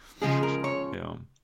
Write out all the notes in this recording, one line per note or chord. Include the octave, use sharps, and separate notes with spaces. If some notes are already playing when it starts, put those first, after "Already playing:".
C#3 F3 G#3 G#4
A#4
C#5